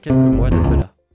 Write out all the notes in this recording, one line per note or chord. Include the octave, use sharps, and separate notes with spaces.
C3
G1
E2
C#2